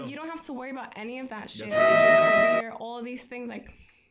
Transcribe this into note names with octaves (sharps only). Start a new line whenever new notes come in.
D#5 E5